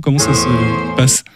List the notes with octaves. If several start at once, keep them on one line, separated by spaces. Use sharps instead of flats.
E2 A2 G#4 C5 G#5 C#6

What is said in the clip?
Comment ça se passe?